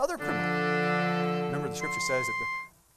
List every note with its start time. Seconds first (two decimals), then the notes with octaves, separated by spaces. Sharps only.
0.20 D3 F3 D4 A4
1.82 C6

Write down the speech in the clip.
other criminal heard. Remember, the scripture says that the,